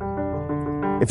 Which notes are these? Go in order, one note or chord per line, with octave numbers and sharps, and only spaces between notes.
G3
D4
D3
D3
D3
G3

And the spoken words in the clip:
If